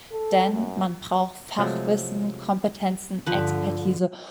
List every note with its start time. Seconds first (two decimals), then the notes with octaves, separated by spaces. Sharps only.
0.13 A4
0.53 F#2
1.58 C3 F3 F#3 G#3 A3
3.26 G2 D3 F3 B4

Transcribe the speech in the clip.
denn man braucht Fachwissen, Kompetenzen, Expertise